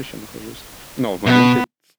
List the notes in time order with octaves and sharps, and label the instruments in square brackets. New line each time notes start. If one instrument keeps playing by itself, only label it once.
[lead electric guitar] B2 [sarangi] B3